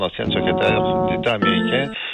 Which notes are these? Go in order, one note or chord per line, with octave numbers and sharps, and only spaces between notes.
G1 E2 G#2 F#3
A1 D#2 A2
F3 A3 A#3